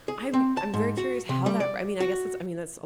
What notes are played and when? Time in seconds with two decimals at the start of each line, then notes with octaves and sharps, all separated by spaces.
0.08 G#4
0.34 C4
0.57 A5
0.74 G#2
0.98 F#4
1.29 C3
1.46 G3
1.60 D5
2.00 F#4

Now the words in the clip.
I'm I'm very curious how that I mean I guess that's I mean that's a